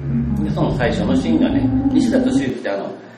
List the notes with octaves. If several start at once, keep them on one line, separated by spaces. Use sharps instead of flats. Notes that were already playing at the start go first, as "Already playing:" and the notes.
Already playing: C#2 C#3
A#3
G#3
D#3
D#3
F#1 F2 C#3
F3
F#3
C4
A#3
C4
C2 A#2 C#4
C4
C4
C#4
C4
A#3
C4
C4
C3 C#4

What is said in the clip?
でその最初のシーンがね西田敏行ってあの